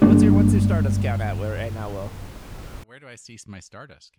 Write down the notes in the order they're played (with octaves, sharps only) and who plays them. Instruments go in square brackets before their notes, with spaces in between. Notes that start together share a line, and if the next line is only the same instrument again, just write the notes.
[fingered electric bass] G1 G#3 A#3 D4